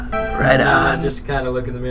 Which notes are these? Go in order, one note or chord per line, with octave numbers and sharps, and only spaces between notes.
A3 E5 G5
C#3
E3